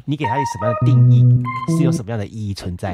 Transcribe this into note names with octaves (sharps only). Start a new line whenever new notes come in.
A#5
D#5
B2
C6
E3